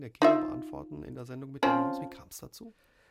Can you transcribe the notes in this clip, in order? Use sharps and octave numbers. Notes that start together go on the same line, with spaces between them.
D#4 F4 E5
F3 C4 C#4